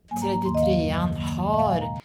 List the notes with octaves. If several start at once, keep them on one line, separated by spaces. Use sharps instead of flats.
G#2 F#3 A#3 G#5
A#5
A#5
D#2 D#3 A#3 C6
D#5
F5
F#2 C#3 F#3 A#3
F#2 D#3 A#3
A#2 G#3 D#5
F5
G#5
C3 A#5